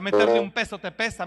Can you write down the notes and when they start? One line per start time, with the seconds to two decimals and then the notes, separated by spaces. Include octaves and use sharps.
0.12 G#2
0.26 A#2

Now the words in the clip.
Meterle un peso te pesa.